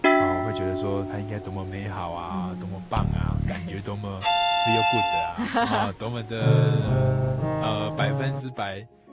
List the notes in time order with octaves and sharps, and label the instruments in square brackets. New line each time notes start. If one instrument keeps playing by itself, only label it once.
[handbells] D4 F#4 E5 G5 E6 B6
[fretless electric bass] D1
[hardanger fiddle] F5 A5
[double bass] B2 D3
G#1 C3
D#3
C#3